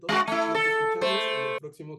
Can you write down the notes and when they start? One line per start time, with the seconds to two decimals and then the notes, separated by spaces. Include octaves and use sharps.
0.09 G#3 F#4
0.27 A3 E4
0.55 A4
1.01 A3 C5